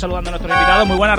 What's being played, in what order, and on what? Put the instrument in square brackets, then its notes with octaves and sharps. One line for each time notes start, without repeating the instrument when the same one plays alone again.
[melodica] C#5 F#5 [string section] G5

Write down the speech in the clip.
saludando a nuestros invitados. Muy buenas,